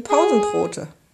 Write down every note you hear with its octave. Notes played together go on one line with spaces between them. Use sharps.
G#4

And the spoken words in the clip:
Pausenbrote